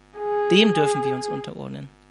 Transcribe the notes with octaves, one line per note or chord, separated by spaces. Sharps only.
G#4